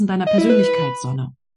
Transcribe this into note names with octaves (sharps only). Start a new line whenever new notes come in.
D#5
E4
B4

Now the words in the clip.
in deiner Persönlichkeitssonne.